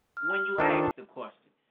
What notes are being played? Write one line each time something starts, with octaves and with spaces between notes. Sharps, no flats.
F6
D#3 D4 F4 A4 C5